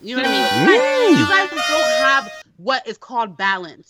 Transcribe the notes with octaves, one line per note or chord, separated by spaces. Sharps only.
A3 B4 G5
D4
D#5 F5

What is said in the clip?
You know what I mean? little. You guys, Mm. you guys don't have what is called balance.